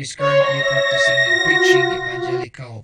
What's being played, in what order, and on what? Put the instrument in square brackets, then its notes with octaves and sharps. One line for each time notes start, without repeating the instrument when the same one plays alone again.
[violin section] C#5 [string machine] C6
[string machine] C#5 E5 [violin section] A#6
[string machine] F4 F#4
F4 F#4